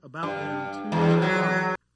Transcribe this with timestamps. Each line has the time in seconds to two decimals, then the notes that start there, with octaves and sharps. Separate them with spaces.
0.23 G2
0.92 E2
1.22 F#3